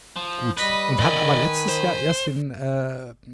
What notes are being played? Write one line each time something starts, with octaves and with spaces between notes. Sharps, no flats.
F3
G3 B4 D#5 B6
D#3 D5 D#5 G#5 B6
C5